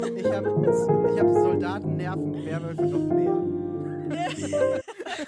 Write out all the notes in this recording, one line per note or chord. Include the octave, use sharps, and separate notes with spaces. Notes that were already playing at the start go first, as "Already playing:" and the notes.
Already playing: F3 A#3
G#2 C5
G#4
A#1
A#4
A#1 G#4
A#4
G#2 F4
G#4
G2
G#1
D3
G#1
G#1 F4
D#4
F3 F4
G4
G2
D3
D#3
G2
D5
C5